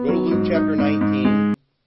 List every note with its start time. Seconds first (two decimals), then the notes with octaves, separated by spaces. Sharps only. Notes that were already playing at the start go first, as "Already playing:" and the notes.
Already playing: B3
0.08 F#3
0.31 G#2
0.55 D#4
0.78 G#2
1.01 G#2
1.25 G#3